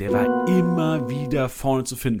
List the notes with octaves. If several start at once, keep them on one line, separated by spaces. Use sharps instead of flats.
A#3 B3 F4 F#4 B4